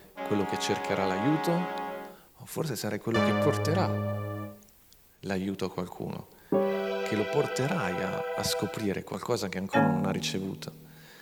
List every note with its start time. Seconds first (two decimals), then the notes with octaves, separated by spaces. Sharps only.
0.17 F#3 G#3 C#4
3.14 G#2 D5
6.52 G3 B4 C#5 E5 G5
9.73 D#3 A#3 C#4 C#5 G#5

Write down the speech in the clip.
quello che cercherà l'aiuto o forse sarai quello che porterà l'aiuto a qualcuno, che lo porterai a, a scoprire qualcosa che ancora non ha ricevuto.